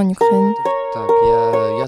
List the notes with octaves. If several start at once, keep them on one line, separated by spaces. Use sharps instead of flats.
A#4
C#5
A#4
C#5